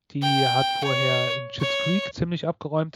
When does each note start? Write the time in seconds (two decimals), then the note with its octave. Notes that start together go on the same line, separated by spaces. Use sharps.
0.22 G5
0.84 C#5
1.61 C#5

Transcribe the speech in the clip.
Die hat vorher in Schitt's Creek ziemlich abgeräumt.